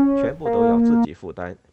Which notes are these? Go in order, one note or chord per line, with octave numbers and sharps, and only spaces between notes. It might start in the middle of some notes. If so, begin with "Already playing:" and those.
Already playing: C#4
A#3